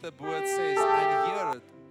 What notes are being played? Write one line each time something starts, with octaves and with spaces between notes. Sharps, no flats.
G4
A3 G#4 A4